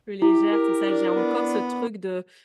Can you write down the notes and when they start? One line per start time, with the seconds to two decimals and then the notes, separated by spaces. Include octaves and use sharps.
0.22 E4 G4
0.53 A#4
0.85 D4
1.16 B3